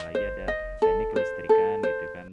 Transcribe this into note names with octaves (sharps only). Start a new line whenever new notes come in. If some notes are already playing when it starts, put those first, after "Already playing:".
Already playing: D#5
C5
D#5
A4
C5
A4
C5